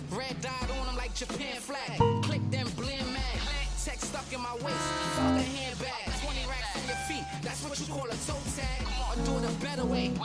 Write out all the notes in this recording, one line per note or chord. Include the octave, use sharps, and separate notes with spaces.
G#2 B2 D#3 A#4 A#5 B5
F3 D#4 E4
F2
G5
E3 A#3 C#4
C2 F#3 B3